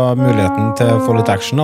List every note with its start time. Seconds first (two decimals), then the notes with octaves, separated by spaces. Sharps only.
0.18 C#4
0.78 C4
1.08 A#3